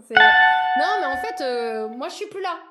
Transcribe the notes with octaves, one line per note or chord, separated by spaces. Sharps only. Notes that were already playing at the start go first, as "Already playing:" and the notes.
F#5 A5